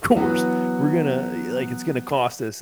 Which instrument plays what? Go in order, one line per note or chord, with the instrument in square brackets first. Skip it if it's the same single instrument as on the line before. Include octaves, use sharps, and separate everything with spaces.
[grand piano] E3 F#3 B3 F#4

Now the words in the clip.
course we're gonna like it's gonna cost us."